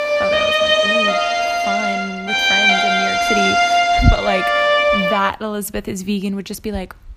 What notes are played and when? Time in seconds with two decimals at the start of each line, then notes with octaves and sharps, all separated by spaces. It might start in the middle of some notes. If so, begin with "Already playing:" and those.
Already playing: D5
0.32 D#5
1.12 F5
2.30 G5
2.69 F5
4.27 D5